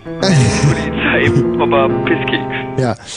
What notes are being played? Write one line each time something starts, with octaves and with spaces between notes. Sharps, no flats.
E3
C3
G#3
D2
E3
E3
A#2
F3
A#2
F3
A#2
G#3
C3
C3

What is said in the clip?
Polizei, Popper, Pisskeks. Ja,